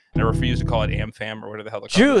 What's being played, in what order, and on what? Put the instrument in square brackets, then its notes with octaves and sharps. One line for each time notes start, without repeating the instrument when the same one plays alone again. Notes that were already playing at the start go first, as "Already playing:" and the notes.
[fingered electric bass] D1 C3 E3